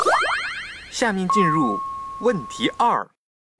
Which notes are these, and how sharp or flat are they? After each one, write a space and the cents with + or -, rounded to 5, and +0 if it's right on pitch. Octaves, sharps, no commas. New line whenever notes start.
C#6 -30